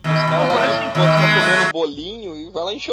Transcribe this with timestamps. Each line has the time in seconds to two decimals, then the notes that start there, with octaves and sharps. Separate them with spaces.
0.04 B2 D#3
0.27 B2
0.50 A2
0.95 B2 D#3
1.17 G#3 B3
1.40 F#3 A3